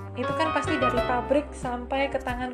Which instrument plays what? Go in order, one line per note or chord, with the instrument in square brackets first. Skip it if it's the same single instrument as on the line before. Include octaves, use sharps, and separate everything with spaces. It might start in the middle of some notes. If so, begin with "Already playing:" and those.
[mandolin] C#4 C#5
F#4 D#5
F#4 E5
D#5
A4
E5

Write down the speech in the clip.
itu kan pasti dari pabrik sampai ke tangan